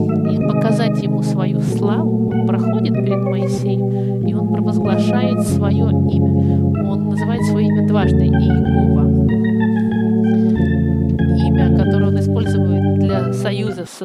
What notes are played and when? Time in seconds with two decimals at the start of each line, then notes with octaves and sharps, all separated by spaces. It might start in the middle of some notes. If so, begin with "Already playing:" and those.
Already playing: G#2 D#3 F#3 A3
0.09 E5
0.25 D#5
0.41 C3 D#3 G#3 D#5
1.04 C3 D#3 G#3
1.68 A#2 F#3 A3
2.31 A#2 F#3 A3 F#5
2.63 E5
2.94 B2 G3 D#5
3.11 D5
3.26 C#5
3.42 C#5
3.58 B2 G3
4.21 A2 F3 G#3
4.85 A2 F3 G#3 D#5
5.49 F#2 C#3 F3 G#3
6.12 F#2 C#3 F3 G#3
6.75 G#2 D#3 G#3 E5
7.17 A#5
7.38 G#2 D#3 G#3 B5
7.70 A#5
8.02 E2 C#3 F#3 A3 A5
8.33 G5
8.50 F#5
8.65 E2 C#3 F#3 A3 G5
9.28 A2 F#3 A3 A#5
9.44 A#5
9.60 A5
9.76 G#5
9.92 A2 F#3 A3 G#5
10.24 G5
10.55 E2 C#3 F3 A3 A5
11.19 E2 C#3 F3 A3 G#5
11.40 G#5
11.54 G#5
11.61 G5
11.82 G2 D3 G3 G5
12.46 G2 D3 G3 G5
12.78 G5
13.09 B2 G3 E5
13.67 F5